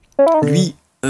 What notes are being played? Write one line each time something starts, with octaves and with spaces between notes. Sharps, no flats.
C#4
E4
D#4
D3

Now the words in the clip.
lui